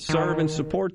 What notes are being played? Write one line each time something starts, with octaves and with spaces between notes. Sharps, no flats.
D#3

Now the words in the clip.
serve and support